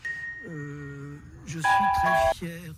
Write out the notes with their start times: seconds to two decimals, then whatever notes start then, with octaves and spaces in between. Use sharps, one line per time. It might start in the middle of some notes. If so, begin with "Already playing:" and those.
0.05 A#6
1.64 G5 G#5 B5 G#6
2.05 E5 G5 C#6 G#6